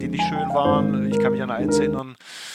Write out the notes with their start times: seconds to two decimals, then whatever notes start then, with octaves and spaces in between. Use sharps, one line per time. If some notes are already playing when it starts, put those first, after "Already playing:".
Already playing: F2 D3 G#3 C4
0.19 G#5
0.35 G5
0.50 F5
0.65 G#1 G#2 D#3 G#3 C4 C5
1.12 A#4
1.57 D#2 D3 G#3
1.68 A#4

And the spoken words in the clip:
die nicht schön waren. Ich kann mich an eins erinnern.